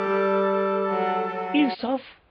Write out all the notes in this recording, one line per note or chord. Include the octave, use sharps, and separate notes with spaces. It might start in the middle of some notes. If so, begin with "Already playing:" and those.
Already playing: G3 A4
F#3
F#3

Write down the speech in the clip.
İlk saf